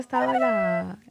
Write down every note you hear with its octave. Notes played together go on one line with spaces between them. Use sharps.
A#5
D#5
B5
F#5
E5